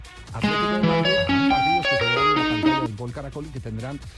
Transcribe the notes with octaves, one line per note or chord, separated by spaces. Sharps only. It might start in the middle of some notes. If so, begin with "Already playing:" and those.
G#3
E3
C#5
C#4
G5
C#5
A#4
G#4
D#4
D#4